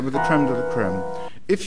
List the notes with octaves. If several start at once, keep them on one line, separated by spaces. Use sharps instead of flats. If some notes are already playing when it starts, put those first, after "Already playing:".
E3 F4 A#4 F#5